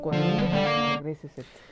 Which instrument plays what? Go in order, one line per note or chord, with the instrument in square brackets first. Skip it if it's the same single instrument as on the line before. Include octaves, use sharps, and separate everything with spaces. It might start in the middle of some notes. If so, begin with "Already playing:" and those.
Already playing: [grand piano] D4
[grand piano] D3 [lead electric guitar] F3
[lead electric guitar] G3
F3
[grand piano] D3 [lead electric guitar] G3
[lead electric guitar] A#3